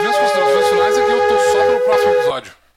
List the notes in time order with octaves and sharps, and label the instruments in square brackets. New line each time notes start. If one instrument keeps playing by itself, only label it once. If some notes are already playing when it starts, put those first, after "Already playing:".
Already playing: [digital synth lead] G#4
[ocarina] D5
C#5
C#5
B4
B4
[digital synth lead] G#4